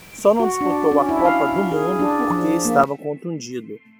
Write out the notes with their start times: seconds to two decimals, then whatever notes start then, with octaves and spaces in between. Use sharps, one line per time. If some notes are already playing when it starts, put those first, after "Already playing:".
0.40 F#4
0.61 D4
0.91 C#4
1.09 E4
1.25 F5
1.72 G#4
1.99 D4
2.30 F3
2.65 A#3